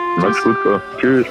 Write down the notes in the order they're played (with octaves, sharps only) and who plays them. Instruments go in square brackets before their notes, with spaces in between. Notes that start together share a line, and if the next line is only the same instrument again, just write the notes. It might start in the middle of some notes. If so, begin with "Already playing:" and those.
Already playing: [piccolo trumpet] F4
G4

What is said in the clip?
Mach's gut. Tschüss.